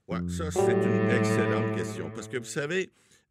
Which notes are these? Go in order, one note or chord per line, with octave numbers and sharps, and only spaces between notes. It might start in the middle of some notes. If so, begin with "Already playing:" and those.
F2
A2 F#3 G3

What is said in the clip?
Oui, ça, c'est une excellente question. Parce que vous savez,